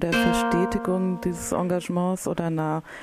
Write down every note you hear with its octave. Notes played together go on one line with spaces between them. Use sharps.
A#3 C5